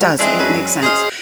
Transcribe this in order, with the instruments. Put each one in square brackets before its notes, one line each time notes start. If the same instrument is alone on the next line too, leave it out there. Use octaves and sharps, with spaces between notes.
[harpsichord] E3 G#3 C4 D4 E4
F#2 B4
G#4 C5 D#5 F5